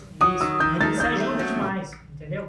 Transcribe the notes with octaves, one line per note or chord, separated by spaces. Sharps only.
F#3 D#6
D#3 E6
D#3 G6
D#3 A6
D#3 G6
A3
F#3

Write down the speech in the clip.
cara. Isso, e Eu não- isso eu não ajuda demais, entendeu?